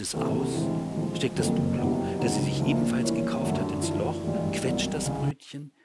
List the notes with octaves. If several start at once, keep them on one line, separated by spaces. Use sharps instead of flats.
D2 C3 E3 A3
A1 A2 E3 G#3 C4
A2 F3 G#3
F#1 F2 C#3 F#3 A#3
B2 F#3 B3 E4 G4
C#2 C#3 F#3 B3 D#4
A#2 F3 A3 D4
E3 G3 A#3 C#4 E4
F#2 D3 F#3 A3
E3 A3 D4 F4
A1 G2 E3 G#3
C2 B2 F#3
C#3